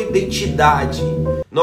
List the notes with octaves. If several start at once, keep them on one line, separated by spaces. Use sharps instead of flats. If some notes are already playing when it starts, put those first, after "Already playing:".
Already playing: B4
D2
D2
D#2
D#2
D#2
D#3 B4
D#2
C5